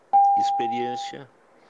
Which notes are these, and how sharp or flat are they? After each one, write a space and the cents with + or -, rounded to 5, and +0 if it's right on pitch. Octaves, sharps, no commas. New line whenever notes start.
G5 +35